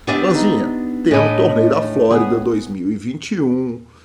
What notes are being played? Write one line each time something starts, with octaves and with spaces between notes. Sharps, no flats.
B3 D4 G4 E5 G#5
D#4
A2 G#3 D4 D#4 B5
B3 G#4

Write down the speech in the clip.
Lanzinha, tendo o torneio da Flórida 2021,